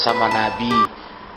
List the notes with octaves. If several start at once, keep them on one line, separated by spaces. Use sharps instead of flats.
B4
A5
G4